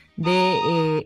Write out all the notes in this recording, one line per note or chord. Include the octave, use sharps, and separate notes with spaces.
A#5 D#6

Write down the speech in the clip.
de